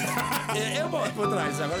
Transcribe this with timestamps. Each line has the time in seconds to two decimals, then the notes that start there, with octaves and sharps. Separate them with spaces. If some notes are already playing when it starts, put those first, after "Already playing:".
Already playing: D3 G3 B3 A5
0.13 B5
0.22 C6
0.28 B5
0.51 D3 G3 B3
1.23 D3 G3 B3 D6
1.42 D6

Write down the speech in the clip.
Eu boto por trás. Agora